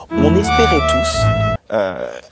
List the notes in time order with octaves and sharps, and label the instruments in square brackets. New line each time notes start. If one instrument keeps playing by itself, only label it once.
[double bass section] F2 F#3 A3 [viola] E4
[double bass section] D#2 [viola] F#5 D6
[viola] E5
[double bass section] A1 G#2 [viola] E5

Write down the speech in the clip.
On espérait tous euh,